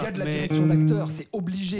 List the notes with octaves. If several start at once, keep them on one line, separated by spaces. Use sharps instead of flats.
D#3